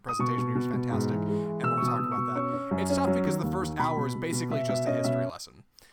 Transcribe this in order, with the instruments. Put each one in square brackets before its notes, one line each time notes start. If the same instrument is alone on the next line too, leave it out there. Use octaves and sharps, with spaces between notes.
[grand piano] D#6
B2 C#6
B2
B2
B2
G#2
E3
G#3
E3
B2 E6
B2 C#6
D#6
B2
C#6
B2
C#4 C#6
C#4
F#2
C#4
F#3
D#3
D#2
D#3
B2 B5
B2
B2
B2
B2 E5
B2 E5
C#4 D#5
B2 E5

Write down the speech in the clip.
presentation here is fantastic, and I want to talk about that. It's tough because the first hour is basically just a history lesson.